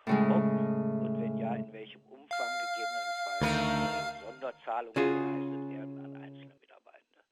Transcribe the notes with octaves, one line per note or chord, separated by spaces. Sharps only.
A2 C#3 G#3
F5 F6
D2 D#3 A3 A#4
C#3 F4 F#4 G#4